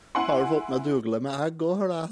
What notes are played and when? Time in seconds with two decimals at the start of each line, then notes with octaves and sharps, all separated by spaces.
0.15 E4 F#5 G#5 C6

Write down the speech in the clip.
har du fått med dugle med egg òg, hører jeg.